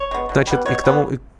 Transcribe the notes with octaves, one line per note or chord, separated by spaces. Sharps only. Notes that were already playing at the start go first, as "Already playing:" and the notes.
Already playing: C#5
G#3 B3
B2
G3 B3
B2 C#5
G3 B3